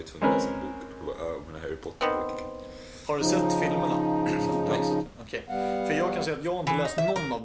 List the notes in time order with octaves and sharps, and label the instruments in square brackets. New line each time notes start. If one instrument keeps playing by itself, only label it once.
[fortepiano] G#3 C4 C#4 A#4 B4
[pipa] D#3 B3 C4
[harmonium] C#3 F3 D#4
G3 B3 F5 F#5
[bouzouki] E3
D#4
E5
A#4